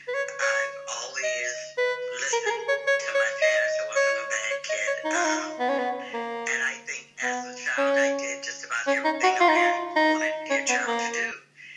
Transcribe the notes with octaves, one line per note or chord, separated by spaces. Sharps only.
B4
C#5
C#5
D#5
B4
A#4
G#4
A#4
C#5
C#5
C#5
D#5
C#5
C#5
D#5
C#5
D#4
F4
D#4
B3
C#4
B3
A#3
B3
C#4
C#4
D#4
F#4
F4
D#4
F4
D#4
C#4
B3
A#3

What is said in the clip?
I've always listened to my parents. I wasn't a bad kid. Um, and I think as a child, I did just about everything a parent wanted their child to do.